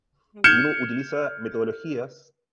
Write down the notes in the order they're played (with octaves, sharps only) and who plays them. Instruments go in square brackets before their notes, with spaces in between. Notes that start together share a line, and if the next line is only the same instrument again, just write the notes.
[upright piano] F6 G6 G#6 C#7 E7